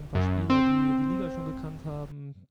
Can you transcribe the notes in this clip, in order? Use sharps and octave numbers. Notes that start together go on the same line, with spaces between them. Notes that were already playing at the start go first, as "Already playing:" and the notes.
F#2
C4